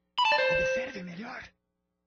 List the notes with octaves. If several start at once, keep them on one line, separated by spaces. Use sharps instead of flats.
B5
A5
D5
C5